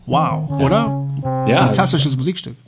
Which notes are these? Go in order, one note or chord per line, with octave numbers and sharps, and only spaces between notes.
E3 C4
D#3
D3 C#4
D3
C#3
C3 C4
C3
C#3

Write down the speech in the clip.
Wow, ja. oder? Ja, fantastisches Musikstück.